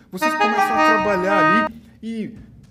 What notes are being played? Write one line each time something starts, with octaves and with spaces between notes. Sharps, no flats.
D#4
G#4
G4
D#4
D#4